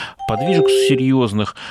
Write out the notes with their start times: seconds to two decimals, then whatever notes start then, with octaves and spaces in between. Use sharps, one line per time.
0.19 G5
0.28 F5
0.37 C5
0.46 G4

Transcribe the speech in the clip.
подвижек серьезных.